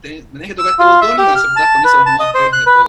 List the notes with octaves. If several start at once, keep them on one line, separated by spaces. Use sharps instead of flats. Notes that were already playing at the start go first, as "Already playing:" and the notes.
E6
F4
E5
G4
F6
A5
B4
A5
D#5
C5
F#6
B4